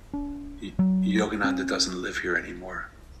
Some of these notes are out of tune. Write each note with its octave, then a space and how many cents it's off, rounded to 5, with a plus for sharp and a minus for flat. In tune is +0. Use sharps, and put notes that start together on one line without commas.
D4 -45
F#3 +20
C#4 -45